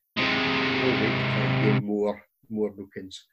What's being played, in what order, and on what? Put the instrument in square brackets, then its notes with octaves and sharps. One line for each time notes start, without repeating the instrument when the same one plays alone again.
[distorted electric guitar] C3 G#3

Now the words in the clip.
and the whole week trying to gain more more bookings.